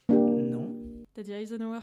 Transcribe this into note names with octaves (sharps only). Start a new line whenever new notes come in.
A#3 D4 G4